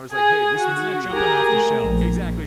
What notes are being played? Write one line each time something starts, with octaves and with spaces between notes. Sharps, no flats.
G#4
F#4
G4 G#4 A#4 A#5
A3
A#1